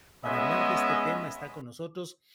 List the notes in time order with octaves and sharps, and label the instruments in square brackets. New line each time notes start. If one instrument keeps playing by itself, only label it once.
[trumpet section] G#3 B3 C#4 D#5 E5